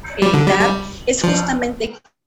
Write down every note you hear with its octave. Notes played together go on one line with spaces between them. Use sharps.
G3
D3
G3
G3
F3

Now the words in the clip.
eh, dar es justamente